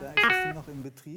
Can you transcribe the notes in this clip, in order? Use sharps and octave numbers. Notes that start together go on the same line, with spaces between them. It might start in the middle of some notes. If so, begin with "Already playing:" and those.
G#4
A#3
F#4